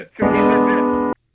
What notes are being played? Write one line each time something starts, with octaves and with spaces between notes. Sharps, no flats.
G#3 B3 D4